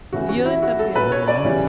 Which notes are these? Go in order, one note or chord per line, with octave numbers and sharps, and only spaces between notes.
C#3 E3 A3 F#4
F#4
E4
F#4
A4
B4
C#5
D5
C#3 E3 G3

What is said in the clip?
Y Oden también. Y Barba Blanca.